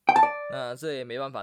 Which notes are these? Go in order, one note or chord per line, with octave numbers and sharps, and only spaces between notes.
G5
A5
D5